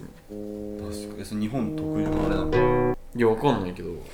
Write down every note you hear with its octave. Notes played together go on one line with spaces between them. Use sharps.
G#2
D#3
D#2 B2 B3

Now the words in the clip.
確かに。えそれ日本特有のあれなの？いやわかんないけど